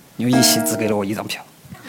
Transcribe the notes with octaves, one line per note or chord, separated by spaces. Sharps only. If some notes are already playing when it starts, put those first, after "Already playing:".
A#3 D#4 A#4 E5 G5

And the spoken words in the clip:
因为一席只给了我一张票。